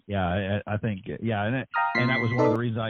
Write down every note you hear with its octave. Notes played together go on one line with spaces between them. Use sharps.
F5 G5 A#5 D#6 F6
A#2 C6 B6 C7
D#4 A4 B4 D5